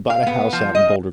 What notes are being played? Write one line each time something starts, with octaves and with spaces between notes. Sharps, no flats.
F5
B3
F3
D#5